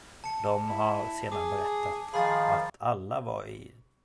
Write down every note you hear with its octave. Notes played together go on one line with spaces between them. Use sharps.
A5 C#7
E4
G#4 D6
D#3 F3 G#4 F5 B5 A6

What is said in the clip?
De har senare berättat Att alla var i